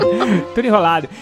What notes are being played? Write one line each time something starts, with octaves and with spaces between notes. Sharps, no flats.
F4 C5